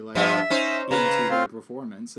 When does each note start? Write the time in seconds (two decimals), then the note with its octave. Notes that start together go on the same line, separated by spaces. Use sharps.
0.15 G2 F3 B3 E5
0.50 C#4 D#4 C5
0.91 C#3 B4 A#5
1.30 C4 F4 F5